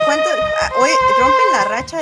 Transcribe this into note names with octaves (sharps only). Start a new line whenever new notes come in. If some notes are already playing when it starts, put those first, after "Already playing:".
Already playing: D#5
C5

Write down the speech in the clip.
¿cuánto? Hoy rompen la racha